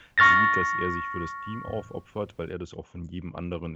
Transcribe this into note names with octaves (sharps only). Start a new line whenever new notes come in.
C#6 F6 A6 A#6